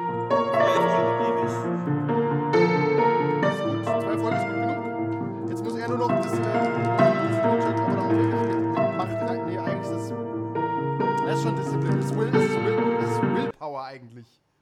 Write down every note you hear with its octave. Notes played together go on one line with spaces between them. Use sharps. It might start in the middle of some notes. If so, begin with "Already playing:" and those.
Already playing: F3 A#4
A#2
A#3 C#5
A#2 E5
D5
C#5
F3 A#4
A#2
A#3
A#2
F3
D3
A#3
D3
F3 A4
D3
A#3 A#4
D3
G3 D5
A2
A#3 E5
A2
G3 F5
A2
A#3
A2
G3
A#2
A#3
A#2
G3 E5
A#2
A#3 F5
A#2
G3 E5
A2
A#3
A2
G3
A2
A#3
A2
G3 E5
A2
A#3
A2
G3 D5
A2
A#3
A2
E3 A#4
C#3
G3 A#4
C#3
E3
C#3
G3
C#3
G3 A4
A#2
A#3
A#2
G3